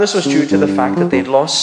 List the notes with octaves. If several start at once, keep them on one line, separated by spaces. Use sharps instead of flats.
C#3
G2
G2
F3
F#2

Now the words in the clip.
this was due to the fact that they'd lost